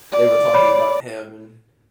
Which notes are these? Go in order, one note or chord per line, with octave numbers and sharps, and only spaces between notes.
D5
C#5 B5